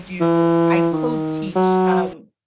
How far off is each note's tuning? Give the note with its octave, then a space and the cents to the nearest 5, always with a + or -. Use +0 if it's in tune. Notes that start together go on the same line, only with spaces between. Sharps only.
E3 +30
D#3 +15
F#3 +10